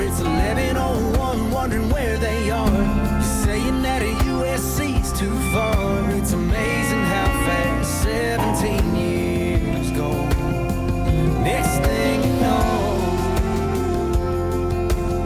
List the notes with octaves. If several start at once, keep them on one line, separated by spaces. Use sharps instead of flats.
F#3 B3 C#4 D4 F#5
D#1 G#3
F#2 D6
G#2 E3
C#4
A2 C#3 D#4 F#5 G#5 A#5
D#3 C4
F4 B4 F#5
D4 D#4 F5
C4 C#4 C#5
C4 D4
A#3 B4 C5 F5 F#5